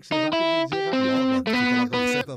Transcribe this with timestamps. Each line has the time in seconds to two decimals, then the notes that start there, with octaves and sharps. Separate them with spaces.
0.12 D#4
0.33 E4
0.73 G4
0.93 C4
1.47 A3
1.53 B3
1.94 B3